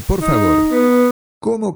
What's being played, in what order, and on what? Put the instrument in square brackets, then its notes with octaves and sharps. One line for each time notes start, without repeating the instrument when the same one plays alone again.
[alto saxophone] D#4
B3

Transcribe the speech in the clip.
por favor, ¿cómo